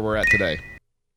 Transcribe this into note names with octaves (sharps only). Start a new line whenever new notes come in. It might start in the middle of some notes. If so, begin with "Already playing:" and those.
A#6 B6 D#7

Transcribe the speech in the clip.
we're at today.